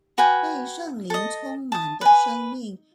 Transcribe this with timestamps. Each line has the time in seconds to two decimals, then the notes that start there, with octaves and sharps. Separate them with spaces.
0.18 F#4 B4 G5 G#5
1.10 A4 D#5
1.72 A5 D#6
2.01 B4 G#5